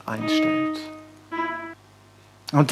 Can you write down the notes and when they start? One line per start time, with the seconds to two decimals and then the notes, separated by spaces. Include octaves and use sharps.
0.18 D#4
1.32 E4